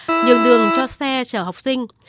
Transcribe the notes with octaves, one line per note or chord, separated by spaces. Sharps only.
E4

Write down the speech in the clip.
nhường đường cho xe chở học sinh,